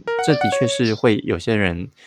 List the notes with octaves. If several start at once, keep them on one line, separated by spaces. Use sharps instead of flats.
A#4
F#5
D5
F#5
C#5